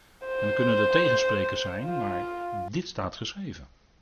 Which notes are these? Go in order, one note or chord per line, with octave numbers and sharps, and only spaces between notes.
C5
F4